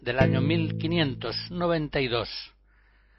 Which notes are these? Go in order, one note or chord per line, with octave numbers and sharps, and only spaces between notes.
A2 E3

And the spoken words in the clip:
del año 1592.